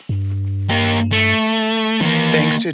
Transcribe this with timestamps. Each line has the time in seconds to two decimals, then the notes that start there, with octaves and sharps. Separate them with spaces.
0.09 G2
0.70 A#3 G4
1.12 A3
2.01 D#3 E3 A#3